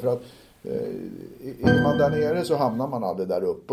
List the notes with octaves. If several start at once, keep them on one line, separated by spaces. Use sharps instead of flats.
E2 G2 A#2 D#3 B3 G6